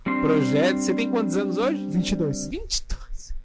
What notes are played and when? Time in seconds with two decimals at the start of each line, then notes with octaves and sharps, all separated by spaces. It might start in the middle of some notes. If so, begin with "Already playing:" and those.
0.06 G3 C4 D4 C6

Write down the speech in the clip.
projetos. Você tem quantos anos hoje? 22. 22.